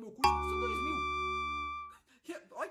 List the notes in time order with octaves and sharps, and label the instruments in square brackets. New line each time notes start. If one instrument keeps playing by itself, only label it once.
[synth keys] D2 F#4 [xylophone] G#5 A#5 C#6 [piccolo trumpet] D6